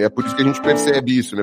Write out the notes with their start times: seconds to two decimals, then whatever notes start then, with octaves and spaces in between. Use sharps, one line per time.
0.19 C4 D5 E6
0.64 E3 A#3 D4 A4